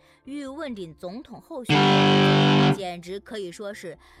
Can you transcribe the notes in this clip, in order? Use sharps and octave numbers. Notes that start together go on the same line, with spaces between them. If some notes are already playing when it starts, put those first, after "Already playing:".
D3 G3